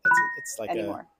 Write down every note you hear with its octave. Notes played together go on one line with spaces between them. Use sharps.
F#6
B5
A#6